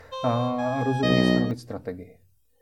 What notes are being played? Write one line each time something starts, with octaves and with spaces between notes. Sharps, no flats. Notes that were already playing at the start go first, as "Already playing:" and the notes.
C5
G#5
B1 D#5